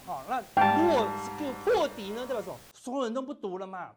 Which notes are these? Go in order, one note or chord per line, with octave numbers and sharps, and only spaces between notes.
G#2 G3 F5 G5 A5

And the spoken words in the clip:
好，那如果是给我破底呢，代表什么？所有人都不赌了嘛。